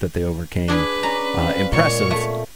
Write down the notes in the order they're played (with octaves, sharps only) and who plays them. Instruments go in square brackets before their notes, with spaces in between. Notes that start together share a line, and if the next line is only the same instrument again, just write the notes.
[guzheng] D4 G#4 [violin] B4
[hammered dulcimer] C#4 D5 [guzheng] A#5
[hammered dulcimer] C4 F5
[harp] A#2 G#3 D5 [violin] C#5 C#6
[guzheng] A3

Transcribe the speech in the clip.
that they overcame. Uh, impressive.